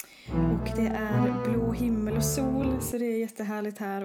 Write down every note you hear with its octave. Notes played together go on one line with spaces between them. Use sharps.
B1 B2 E3
A3
B2 B3
A#1
D2 A3
A1 D#2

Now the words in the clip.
Och det är blå himmel och sol, så det är jättehärligt här.